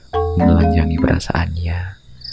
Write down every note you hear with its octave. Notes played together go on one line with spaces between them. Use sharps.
E2 A4 G5 C#6
G#3 A3 B3 C#4 D5 F#5
G#4 F5
C4